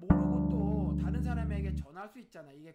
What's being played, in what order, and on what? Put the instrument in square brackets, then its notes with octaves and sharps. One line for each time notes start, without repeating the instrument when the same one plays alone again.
[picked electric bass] D2 F3 G3 D4